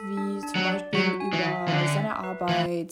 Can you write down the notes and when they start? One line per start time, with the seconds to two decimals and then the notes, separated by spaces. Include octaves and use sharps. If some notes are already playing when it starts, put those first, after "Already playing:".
Already playing: A4
0.17 D4
0.43 D4
0.55 F#3
0.69 D5
0.94 F#3 F#4
1.20 G#5
1.33 E3
1.46 E5
1.68 E3
1.72 D3 C#4
1.97 E5
2.24 B4
2.49 E3 A3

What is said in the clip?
wie zum Beispiel über seine Arbeit,